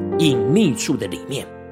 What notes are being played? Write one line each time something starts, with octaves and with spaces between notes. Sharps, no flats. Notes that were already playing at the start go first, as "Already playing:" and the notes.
Already playing: G2 F3
G4
G4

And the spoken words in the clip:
隐秘处的里面，